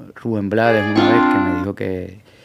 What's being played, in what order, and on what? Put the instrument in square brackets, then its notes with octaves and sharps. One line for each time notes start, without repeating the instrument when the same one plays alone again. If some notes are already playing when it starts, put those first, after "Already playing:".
[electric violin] G#4 D5
[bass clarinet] C4 [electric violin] D4 [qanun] F4 C#6